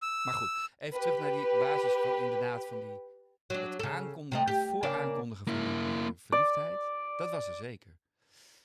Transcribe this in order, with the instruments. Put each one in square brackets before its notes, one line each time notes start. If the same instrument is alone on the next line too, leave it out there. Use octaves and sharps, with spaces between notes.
[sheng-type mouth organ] E6
[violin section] G4 B4
[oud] F#3 D4
C#3 A4
C3 A3 D#5
G4
C#3 A#3 D4
[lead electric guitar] A#3 E4
[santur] D5